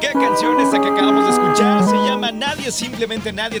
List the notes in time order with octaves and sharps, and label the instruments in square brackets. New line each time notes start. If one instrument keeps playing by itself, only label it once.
[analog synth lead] C#4 [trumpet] B4
[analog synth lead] D#4
[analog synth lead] D#4 [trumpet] B4
[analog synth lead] C#4
[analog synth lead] C#4 [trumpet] G#4
[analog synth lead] C#4
B3
G#3
F#3
[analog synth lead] G#3 [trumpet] B4